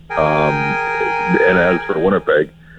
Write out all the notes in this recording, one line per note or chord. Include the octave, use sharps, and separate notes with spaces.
G#4 A#4 G5 G#5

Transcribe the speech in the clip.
Um, and as for Winnipeg,